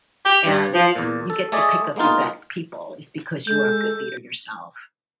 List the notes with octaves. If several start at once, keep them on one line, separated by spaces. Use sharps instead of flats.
G4
G2
F3
E2 A#2
A4
A3 G#4 D5 D#5
G#3 A#3 B3 D#4 F4
G#3 A4 G6